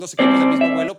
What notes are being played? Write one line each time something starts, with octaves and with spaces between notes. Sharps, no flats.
C4 C5 D5
E5